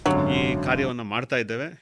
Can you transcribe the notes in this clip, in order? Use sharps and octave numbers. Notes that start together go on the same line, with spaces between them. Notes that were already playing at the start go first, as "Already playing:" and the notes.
G#1 F#2 D3 F#3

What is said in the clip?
ಈ ಕಾರ್ಯವನ್ನು ಮಾಡ್ತಾ ಇದ್ದೇವೆ.